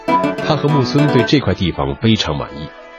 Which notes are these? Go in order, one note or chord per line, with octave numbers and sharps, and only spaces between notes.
F#2 F#3 B3 E4
A3 D4
F#2 D3 F#3 A3
E2 B2 F#3 B3
A2 F#3 A3 D4
B3
A3